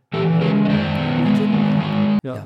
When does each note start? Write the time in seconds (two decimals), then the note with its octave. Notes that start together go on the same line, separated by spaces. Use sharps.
0.14 E3 G4 A4
0.41 G#3 G#4 A#4
0.65 D#5
0.70 D#3 C5 D5
0.98 B3
1.25 G#3
1.53 D#3
1.80 G#3